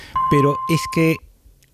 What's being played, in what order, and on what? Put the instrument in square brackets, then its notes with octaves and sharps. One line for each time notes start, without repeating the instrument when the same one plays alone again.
[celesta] C6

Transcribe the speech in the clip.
Pero es que